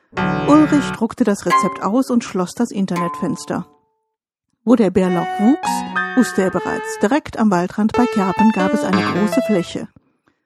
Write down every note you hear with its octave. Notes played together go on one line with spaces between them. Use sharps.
B1 D3 E3 F#3
C#4 G4 C6
D3
F#4 F#5
F#3 B3 G#5 A#5
F#4 D#6 G6 A6
A4
A4
A5
D4
G#2
F3
E5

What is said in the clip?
Ulrich druckte das Rezept aus und schloss das Internetfenster. Wo der Bärlauch wuchs, wusste er bereits. Direkt am Waldrand bei Kerpen gab es eine große Fläche.